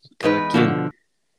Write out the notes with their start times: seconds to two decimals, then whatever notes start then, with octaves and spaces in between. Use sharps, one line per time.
0.23 E2 G#3 D#4 B4
0.54 B2 D3 F3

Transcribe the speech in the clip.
cada quien.